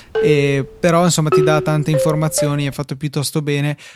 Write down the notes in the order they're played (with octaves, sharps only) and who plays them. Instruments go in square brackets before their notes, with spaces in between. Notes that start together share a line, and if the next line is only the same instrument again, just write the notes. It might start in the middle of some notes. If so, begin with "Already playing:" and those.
[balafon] A4
F#4
C5
D5